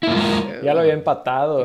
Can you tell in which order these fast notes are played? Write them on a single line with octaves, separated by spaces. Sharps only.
E4 A#3 F4 G#3 A#4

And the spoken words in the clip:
Ya lo había empatado.